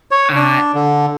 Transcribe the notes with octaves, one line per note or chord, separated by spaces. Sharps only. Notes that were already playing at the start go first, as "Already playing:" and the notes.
C#5
D4
D3